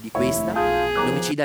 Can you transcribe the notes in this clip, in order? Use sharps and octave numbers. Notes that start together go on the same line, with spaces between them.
F1 D#2 A3 E4 C#5
B1 F4 G#4 A5 D#6 G6
D#2 F3 B3 A#5 D6 F#6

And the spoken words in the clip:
di questa, l'omicida